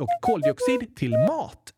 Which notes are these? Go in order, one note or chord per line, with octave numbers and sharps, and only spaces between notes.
F5
F#5
D#5
B4
D#5